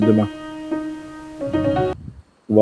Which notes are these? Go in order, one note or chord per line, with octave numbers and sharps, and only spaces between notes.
D#4
D#4
C#4
D#4
C#4
F#4